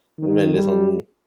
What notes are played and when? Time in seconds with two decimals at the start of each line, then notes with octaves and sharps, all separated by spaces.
0.19 D#3
0.53 G3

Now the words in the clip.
en veldig sånn